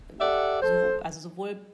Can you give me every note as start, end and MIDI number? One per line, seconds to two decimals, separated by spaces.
0.20 0.62 67
0.20 0.62 69
0.20 0.62 74
0.20 0.62 76
0.20 0.62 78
0.62 0.96 69
0.62 0.96 72